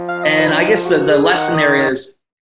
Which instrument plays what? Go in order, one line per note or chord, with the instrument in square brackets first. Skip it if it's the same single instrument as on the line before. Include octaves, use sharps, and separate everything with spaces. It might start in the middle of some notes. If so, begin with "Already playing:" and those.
Already playing: [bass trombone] F3
[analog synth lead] F5
D#5
B4
D4
D#4
F4
F#4
G#4
[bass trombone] D#3 [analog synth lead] F#5
[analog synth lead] D#5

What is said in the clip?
and i guess the, the lesson there is